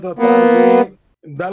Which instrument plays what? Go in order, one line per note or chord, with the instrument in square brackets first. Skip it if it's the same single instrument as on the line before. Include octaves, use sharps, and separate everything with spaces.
[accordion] A#3 B3